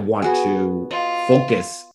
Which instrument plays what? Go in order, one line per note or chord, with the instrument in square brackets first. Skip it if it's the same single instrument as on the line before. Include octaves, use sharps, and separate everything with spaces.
[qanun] B3 F#4 G#4
[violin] F4 [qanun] D#5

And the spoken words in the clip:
want to focus